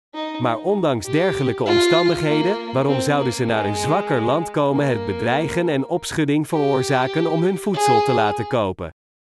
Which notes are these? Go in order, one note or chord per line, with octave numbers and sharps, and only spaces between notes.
D#4
G4
F4
A#3
C4
A#3
G#3
A#3
G4
G#4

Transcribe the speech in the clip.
Maar ondanks dergelijke omstandigheden, waarom zouden ze naar een zwakker land komen het bedreigen en opschudding veroorzaken om hun voedsel te laten kopen?